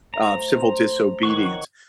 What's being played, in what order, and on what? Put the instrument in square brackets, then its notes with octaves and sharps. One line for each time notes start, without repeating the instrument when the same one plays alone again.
[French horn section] A3 C5 [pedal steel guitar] A#5
[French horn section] D#3 [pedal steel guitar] C#5 F#5 C#6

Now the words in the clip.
uh, civil disobedience,